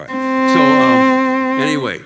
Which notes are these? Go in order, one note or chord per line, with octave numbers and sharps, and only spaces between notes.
C4